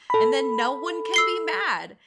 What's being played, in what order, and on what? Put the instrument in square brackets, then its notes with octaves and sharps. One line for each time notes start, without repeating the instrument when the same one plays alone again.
[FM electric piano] A4 B5
[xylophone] E6 C7 G7